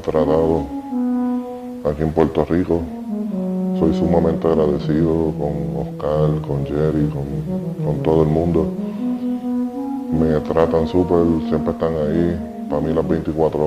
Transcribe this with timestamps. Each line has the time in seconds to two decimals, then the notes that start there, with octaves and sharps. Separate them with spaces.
0.14 B3
0.24 C#4
0.57 C#4
0.89 B3
2.78 B3
2.85 A#3
3.08 G#3
3.29 F#3
4.50 A#3
4.58 G#3
4.66 F#3
4.74 E3
4.81 D#3
5.09 D#3
5.15 E3
6.13 D#3
6.46 C#3
6.78 D#3
6.88 E3
6.94 D#3
7.12 C#3
7.28 D#3
7.45 F#3
7.60 E3
7.77 D#3
7.93 C#3
8.10 D#3
8.31 E3
8.53 F#3
8.75 G#3
8.97 B3
9.19 B3
9.40 B3
9.74 C#4
10.06 B3
10.39 A#3
10.63 B3
10.72 A#3
12.03 G#3
12.31 B3
12.35 A#3
12.68 C#4
12.84 B3
13.01 F#3